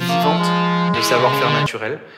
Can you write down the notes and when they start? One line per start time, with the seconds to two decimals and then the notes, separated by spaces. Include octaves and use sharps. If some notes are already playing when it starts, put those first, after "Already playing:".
Already playing: F3
0.08 A#3
0.23 A3
0.38 G#3
0.94 F3
0.99 E3
1.19 C3
1.32 C#3
1.46 D3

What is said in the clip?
vivante de savoir-faire naturel,